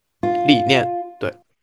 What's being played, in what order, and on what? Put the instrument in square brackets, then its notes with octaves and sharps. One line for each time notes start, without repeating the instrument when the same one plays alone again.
[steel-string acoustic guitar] F4